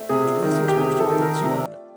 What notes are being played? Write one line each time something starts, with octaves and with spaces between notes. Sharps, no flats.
C3 G#4
D#3
G4
C3 G#4
A4
D#3
A#4
C3